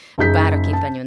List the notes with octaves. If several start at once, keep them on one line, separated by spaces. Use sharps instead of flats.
F#1 D#4 G#4 G6 B6
A5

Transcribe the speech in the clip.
bár a képernyőn